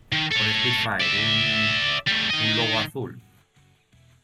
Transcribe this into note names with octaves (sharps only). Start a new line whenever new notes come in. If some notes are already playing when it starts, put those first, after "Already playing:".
D#3
A4 C#5
D5 E5
G3 A3
D#3 D#5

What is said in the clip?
con Spitfire, un, un logo azul,